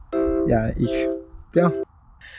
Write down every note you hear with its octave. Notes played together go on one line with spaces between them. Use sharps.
E4 G4 C5 E5
E4 G4 C5 E5
E4 G4 C5 E5